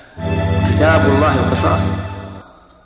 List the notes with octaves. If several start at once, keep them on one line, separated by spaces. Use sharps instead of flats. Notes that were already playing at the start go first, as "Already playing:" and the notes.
E2 G2 E5 A5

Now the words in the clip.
كتاب الله القصاص.